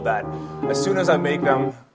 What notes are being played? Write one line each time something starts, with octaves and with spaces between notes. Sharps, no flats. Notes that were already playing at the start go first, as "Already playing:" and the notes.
Already playing: D#2 G4
D#2
C#3 G#4
F3
C#3 G4